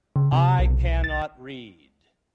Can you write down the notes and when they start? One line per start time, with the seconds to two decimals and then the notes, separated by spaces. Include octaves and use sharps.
0.16 C#3
0.32 C3
0.59 B1
1.04 A6